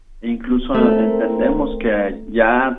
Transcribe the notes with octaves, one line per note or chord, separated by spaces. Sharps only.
A3 C4 A#4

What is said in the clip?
incluso entendemos que ya